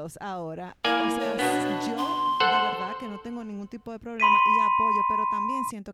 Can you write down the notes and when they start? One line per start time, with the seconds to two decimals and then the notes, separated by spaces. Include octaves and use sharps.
0.84 A#3 E4 D5 G#5
1.20 C#5
1.39 B2 B3 D4
1.97 C6
2.40 A4 C5 F#5
4.20 B5 C6 B6 D#7